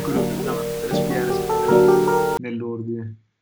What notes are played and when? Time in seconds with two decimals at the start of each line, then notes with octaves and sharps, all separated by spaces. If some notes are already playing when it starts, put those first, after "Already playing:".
Already playing: D3 D4 A#4
0.14 D3 F#3 A#3 D4
0.91 D3 F#3 A#3 D4 G4
1.10 F#4
1.30 G4
1.49 A4
1.68 D3 F#3 A#3 D4 A#4
1.88 G4
2.08 A#4